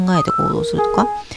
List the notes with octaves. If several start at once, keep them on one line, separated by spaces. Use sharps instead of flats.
D#6
E6
A#4
G#4